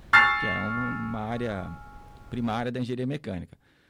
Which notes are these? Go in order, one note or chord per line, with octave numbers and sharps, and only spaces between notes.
G#5 C#6 E6 F6 A6 C7